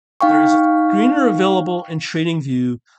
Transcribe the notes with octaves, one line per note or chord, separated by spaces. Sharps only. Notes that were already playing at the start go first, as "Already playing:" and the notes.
D#4 F5 G5 C#6